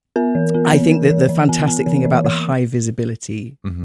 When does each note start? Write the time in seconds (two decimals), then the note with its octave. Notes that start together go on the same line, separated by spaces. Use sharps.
0.16 B3 A#4
0.35 E3
0.54 B3
0.73 E3
0.91 E3
1.10 E3
1.29 E3
1.49 B3
1.67 B3
1.86 E3
2.05 E3
2.24 E3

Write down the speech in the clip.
I think that the fantastic thing about the high visibility Mm-hmm.